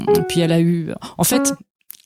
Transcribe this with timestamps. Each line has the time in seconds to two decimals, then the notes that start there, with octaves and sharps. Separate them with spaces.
0.07 G#4
0.16 F#4
1.33 C#4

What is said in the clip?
puis elle a eu, en fait,